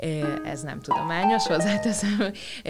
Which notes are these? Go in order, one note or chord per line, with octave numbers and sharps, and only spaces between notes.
D#4 G#4
G#5 A#5 B5
A4 G5 A5
B4 D#5
D#5